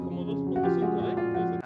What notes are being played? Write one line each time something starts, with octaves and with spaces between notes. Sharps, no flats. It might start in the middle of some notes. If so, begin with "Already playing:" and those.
Already playing: F2 C#3 F#3
F2
C#3
F#3
F#4
F3 F4 G4
G#3 F#4
A#2 F#4
A#2 F4
F3 F#4